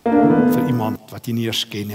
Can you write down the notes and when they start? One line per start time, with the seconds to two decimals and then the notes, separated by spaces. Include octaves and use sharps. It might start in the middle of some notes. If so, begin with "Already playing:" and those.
0.06 A#3
0.12 D4
0.18 A3
0.24 E3
0.30 B3